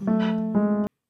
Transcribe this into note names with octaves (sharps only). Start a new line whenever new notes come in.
A3
G#3